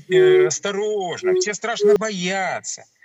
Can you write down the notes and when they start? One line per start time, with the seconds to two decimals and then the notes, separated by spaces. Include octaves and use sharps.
0.10 F#4
1.23 F#4
1.81 G#4